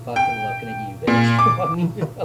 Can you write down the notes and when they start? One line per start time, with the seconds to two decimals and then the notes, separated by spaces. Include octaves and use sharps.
0.16 G5
1.07 A#2
1.39 D6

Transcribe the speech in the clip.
fucking looking at you, bitch.